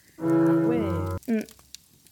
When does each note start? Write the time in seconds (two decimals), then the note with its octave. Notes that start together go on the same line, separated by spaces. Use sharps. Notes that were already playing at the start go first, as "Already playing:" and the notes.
0.20 C#3 E3
0.72 F#2